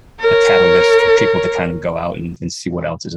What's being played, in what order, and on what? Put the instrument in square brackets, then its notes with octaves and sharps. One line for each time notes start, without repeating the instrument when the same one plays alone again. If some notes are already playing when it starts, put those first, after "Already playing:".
[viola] A#4 C#5